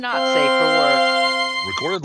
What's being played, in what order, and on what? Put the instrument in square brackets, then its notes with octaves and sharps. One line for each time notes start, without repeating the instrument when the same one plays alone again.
[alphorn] C4 [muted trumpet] F5 [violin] C6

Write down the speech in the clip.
not safe for work. Recorded